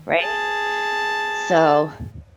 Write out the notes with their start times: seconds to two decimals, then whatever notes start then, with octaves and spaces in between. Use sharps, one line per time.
0.19 G#4 A5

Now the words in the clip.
Right? So